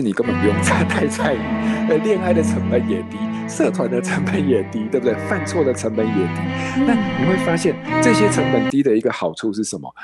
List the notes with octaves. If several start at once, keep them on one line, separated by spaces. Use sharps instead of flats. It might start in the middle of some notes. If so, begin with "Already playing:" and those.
F#2 E3 B3
A3
E2 D#3
F#2 D#3
A3
A2 E3 A3
F#3
G2 E3
G3
G2 D#3
G2 E3 B3
C4
A2 E3
E2 B2 D#4
C4